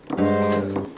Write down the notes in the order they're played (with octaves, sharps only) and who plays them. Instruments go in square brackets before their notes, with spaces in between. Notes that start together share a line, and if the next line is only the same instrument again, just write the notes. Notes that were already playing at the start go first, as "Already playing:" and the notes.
[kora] G2 F5 [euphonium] G#3 [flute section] C5 D#5 F#5